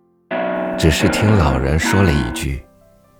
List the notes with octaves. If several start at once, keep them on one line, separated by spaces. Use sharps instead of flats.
B1 E2 B2 F#3 E5
D#3 E3 F#3 A#3 C4 C#4
A#3 E4 A#5